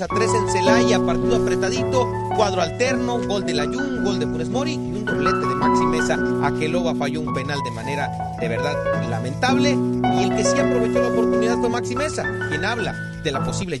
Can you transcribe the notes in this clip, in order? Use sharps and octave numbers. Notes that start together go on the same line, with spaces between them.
A2 F#3 C#6
B5
A5
B2 F#3 C#5
B2 F#3
A2 F#3 E5
B5
A5
A2 F#3 F#5
E5
B2 F#3 C#5
B4
B2 F#3 E5
E6
F#6
B2 F#3
B2 F#3
B2 F#3 F#6
E6
C#6
B2 F#3 B5
B5
C#6
F#6
B2 F#3
B2 F#3
A2 E3 C#6
B5
A2 E3 A5
F#5
F#5
A2 E3 E5
B4
C#5
C#5
A2 E3 E5
B2 F#3
B2 F#3 F#5
F#5
E5
C#5
B2 F#3 E5
E5
C#5
B2 F#3 C#5
C#5
A5
A2 F#3
E6
A2 F#3 A6
F#6
A6
A2 E3 F#6
A2 E3 E6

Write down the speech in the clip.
a tres en Celaya, partido apretadito cuadro alterno, gol de Layun, gol de Funes Mori y un doblete de Maxi Mesa. Aqueloba falló un penal de manera de verdad lamentable. Y el que sí aprovechó la oportunidad fue Maxi Mesa, quien habla de la posible